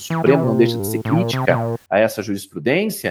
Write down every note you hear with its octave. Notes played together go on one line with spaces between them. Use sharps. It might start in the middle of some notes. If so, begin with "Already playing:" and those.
E3
E3
C3
A#2
G2
A2
A2
A#2
C3
C3
A#2